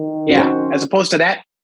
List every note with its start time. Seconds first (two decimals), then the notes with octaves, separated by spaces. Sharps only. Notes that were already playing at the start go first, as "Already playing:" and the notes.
Already playing: D#3
0.29 C#4 F#4 C5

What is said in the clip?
Yeah. Yeah. as opposed to that